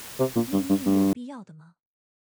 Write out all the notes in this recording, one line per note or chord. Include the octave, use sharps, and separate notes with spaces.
C3
A#2
G2
G2
G2